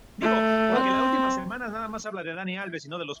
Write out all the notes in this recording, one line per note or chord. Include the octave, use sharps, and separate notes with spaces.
A3
C4